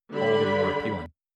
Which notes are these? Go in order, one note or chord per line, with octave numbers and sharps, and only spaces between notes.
D3 G3 B5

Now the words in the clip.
all the more appealing,